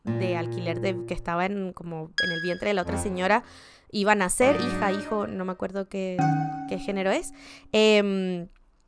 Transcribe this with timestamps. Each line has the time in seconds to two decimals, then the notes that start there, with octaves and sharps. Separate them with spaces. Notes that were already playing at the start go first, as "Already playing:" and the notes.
0.07 A#2
2.18 G#6
2.83 F2
4.42 G#2 F#3 D4 D#4 D5 D#5
6.19 D#3 C#4 F#5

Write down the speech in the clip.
de alquiler de, que estaba en, como en el vientre de la otra señora iba a nacer, hija, hijo, no me acuerdo qué, qué género es. Em,